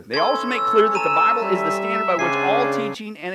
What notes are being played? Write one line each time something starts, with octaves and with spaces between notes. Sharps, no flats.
E3 C#4 A4 C6 G#6
E6
A5 A#5 E6 D#7
G3 E5
C#3 G#3 C4 D4 G#5 C7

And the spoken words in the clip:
They also make clear that the Bible is the standard by which all teaching and